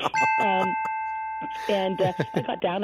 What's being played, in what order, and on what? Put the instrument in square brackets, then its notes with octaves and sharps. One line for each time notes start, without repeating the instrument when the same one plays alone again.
[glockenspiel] A5 G6 C7 E7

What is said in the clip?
Um, and uh, I got down.